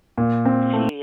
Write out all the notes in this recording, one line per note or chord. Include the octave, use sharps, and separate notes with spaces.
A#2
C4
A3